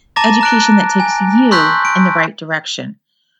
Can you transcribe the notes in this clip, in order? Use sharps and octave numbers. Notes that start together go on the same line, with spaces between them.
A5 A#5 D6 A6 A#6
A#5 F#6 D7
G#5
C6 C#6 E6 F#6 G6 B6
D7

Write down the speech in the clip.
education that takes you in the right direction.